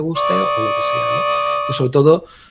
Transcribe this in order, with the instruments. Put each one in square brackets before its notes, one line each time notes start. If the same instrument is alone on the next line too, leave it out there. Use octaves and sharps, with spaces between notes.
[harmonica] D5 C#6 D#6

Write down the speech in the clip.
guste o lo que sea, ¿no? Entonces, sobre todo,